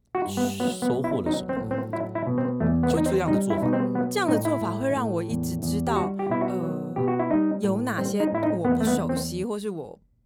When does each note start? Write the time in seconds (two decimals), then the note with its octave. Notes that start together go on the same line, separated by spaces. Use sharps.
0.15 F#4
0.26 G2
0.37 B3
0.60 F#3 B3
0.82 B3
0.93 B2
1.04 E4
1.26 F#3 D#4
1.49 C4
1.61 A2
1.71 C4
1.93 F#3 E4
2.15 E4
2.27 B2
2.38 C4
2.60 E2 A3
2.83 B3
2.95 E2 D#4
3.06 C4
3.28 G3 D#4
3.50 E4
3.62 B2 D#4
3.73 C4
3.95 F#3 B3
4.28 A2 D#4
4.45 E4
4.62 A2
4.96 A2
5.29 E2
5.63 E2
5.87 G4
5.96 G3 F#4
6.19 G4
6.30 B2 E4
6.41 F#4
6.63 F#3
6.96 B2 G4
7.08 F#4
7.19 E4
7.31 G3 D#4
7.63 A2
7.97 G3 C4
8.20 D#4
8.32 A2 E4
8.43 D#4
8.65 E2 B3
8.80 A3
8.87 B3
8.98 E2
9.09 C4